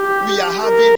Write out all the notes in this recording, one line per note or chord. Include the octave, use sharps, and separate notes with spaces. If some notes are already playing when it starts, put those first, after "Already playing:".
Already playing: G4
A#4